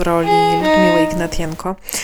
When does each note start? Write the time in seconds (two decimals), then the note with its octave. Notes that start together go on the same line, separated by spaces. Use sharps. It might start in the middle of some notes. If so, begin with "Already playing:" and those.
0.25 G#4
0.63 D#4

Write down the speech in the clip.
roli Ludmiły Ignatienko.